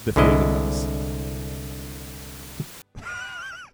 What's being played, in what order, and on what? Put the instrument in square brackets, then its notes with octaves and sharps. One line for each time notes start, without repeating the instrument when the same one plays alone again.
[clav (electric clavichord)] C2 D3 G#3 E4 D#5